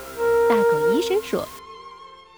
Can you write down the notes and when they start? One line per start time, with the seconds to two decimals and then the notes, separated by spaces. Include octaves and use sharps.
0.13 A#4